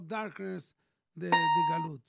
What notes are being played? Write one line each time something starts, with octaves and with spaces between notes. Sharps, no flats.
A#5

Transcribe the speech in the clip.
darkness, the, the Galut.